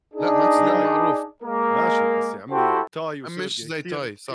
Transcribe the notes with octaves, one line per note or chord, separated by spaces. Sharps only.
D4 D#4 G#4
G#3 A#3 A#4
E4 F#4 G4 A4 C5 G5